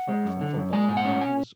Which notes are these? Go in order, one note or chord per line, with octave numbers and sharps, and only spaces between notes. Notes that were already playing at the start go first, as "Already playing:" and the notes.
Already playing: F#5
G#3
F#2
D3
F#2
G#3 G#5
G#2
F#5
C#4
G#5